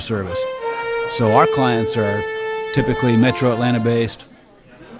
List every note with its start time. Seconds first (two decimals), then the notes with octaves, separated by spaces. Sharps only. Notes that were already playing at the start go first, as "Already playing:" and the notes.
0.27 C5
0.60 A#4
1.25 A4
1.92 A4
2.91 A4
3.24 F4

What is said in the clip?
service. So our clients are typically Metro Atlanta based,